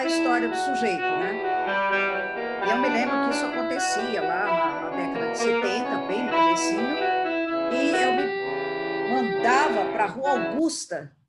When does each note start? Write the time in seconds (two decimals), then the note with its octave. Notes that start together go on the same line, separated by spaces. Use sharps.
0.04 E2 B2 E4
0.51 F#4
0.97 E2 B2 F#4
1.20 G4
1.44 F#4
1.67 G3
1.90 E2 B2 G3
2.09 F#3
2.14 G3
2.36 A#3
2.60 G3
2.83 E2 B2 D4
2.97 D4
3.06 C#4
3.29 D4
3.52 E4
3.76 E2 B2 F#4
3.99 G4
4.22 F#4
4.46 E4
4.68 E2 B2 D4
4.91 C#4
5.15 A#3
5.38 A#3
5.61 E2 B2 B3
5.84 C#4
6.01 C#4
6.07 D4
6.26 F#4
6.31 E4
6.53 E2 B2 E4
6.77 G4
6.96 E4
7.01 F#4
7.23 E4
7.47 E2 C#3 E3 E4
7.69 E4
7.93 F#4
8.16 G4
8.39 E2 C#3 E3
9.32 E2 C#3 E3
10.24 E2 C#3 E3 F#4
10.35 E4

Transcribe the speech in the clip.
a história do sujeito, né? E eu me lembro que isso acontecia lá na, na década de 70, bem no comecinho, e eu me mandava para a Rua Augusta,